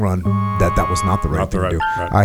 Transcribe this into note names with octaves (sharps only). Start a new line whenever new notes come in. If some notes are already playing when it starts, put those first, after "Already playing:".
G#2 G3 G#3 C#6
A5 F6 G6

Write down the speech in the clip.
run that that was not the right not thing the right, to do. Right. I